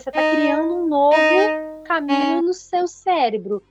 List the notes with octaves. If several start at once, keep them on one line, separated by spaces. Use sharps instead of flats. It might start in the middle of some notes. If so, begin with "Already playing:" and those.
D#4
D#4
C#4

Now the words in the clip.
Você está criando um novo caminho no seu cérebro.